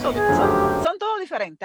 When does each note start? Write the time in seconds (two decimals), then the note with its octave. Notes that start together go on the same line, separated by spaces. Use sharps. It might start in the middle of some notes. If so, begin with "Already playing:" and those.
Already playing: G1
0.15 G#4
0.28 F#2 D3 F3 A3
0.42 G4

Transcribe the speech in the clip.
son, son, todo diferente.